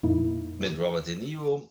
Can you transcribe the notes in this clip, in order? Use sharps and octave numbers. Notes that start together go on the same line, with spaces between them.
F2 A#2 A#3 D#4 E4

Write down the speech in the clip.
mit Robert De Niro.